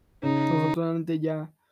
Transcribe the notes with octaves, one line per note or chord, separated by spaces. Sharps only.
C#3 D#4